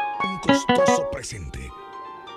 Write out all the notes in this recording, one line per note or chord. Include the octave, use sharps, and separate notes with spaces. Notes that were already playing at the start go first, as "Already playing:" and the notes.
Already playing: G#5
C#6
C#4 B5
B3
C#5
B3